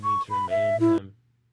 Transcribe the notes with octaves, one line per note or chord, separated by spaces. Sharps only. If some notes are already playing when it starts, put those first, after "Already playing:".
C#6
B5
E5
E4